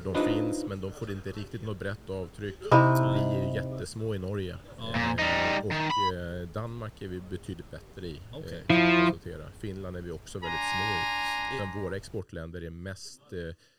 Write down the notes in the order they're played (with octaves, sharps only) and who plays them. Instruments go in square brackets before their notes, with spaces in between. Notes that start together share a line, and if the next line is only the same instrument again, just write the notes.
[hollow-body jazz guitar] D4 D#4 F4 B4 C5 D#5
[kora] C3 D#4 E4
[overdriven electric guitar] A#2
G3 D#4
D#3
B5
[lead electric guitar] F3 [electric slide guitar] E4
[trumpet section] D4 G#5 A#5 C6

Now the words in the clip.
De finns men de får inte riktigt något brett avtryck. Vi är ju jättesmå i Norge. Eh, och eh, Danmark är vi betydligt bättre i eh, kan man konstatera. Finland är vi också väldigt små i. Utan våra exportländer är mest eh,